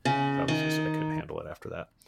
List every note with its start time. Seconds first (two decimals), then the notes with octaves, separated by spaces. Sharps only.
0.05 C#3
0.48 D#3